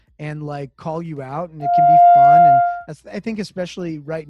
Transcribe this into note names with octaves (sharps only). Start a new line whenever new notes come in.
F5